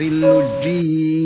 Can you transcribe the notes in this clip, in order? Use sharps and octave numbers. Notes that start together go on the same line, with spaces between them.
C#4 C#5 B5